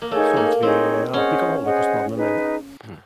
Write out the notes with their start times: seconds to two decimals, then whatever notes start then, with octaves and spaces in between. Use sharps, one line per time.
0.02 A#3
0.11 A3 D#4 G#4 C#5
0.36 A#3
0.62 C4 D#4 G#4 C#5
1.13 C#4 G#4 C5 D#5 F#5
1.64 G#4 C5 D#5 F#5
2.15 D#4 G#4 B4